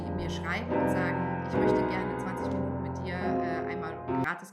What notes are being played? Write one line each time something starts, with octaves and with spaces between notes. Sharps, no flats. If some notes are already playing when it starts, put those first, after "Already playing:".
Already playing: F1 F2 D3 F3 G#3
F2 C3 G3 B3 D#4
C2 B2 B3 D#4 G#4
F1 F2 C3 G3 D4
B2 G#3 C4 F4 G#4
C3 F3